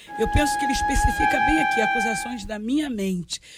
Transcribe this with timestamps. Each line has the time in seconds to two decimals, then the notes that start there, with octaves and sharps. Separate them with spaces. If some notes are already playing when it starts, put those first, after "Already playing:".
0.12 G#5
1.21 G5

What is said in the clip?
Eu penso que ele especifica bem aqui acusações da minha mente,